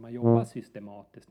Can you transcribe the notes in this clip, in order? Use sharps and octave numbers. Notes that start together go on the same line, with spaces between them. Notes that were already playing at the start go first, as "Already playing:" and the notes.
A#2